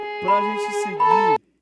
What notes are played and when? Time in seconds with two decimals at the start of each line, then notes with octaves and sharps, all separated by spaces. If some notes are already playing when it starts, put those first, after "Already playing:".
Already playing: G#4
0.28 B5
1.00 A4 B5
1.11 A#5